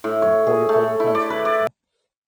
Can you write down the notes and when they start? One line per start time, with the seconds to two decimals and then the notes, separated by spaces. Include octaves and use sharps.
0.04 A2
0.22 C#5
0.47 G#4
0.69 A3
1.00 E4
1.15 D5
1.30 B4
1.45 D5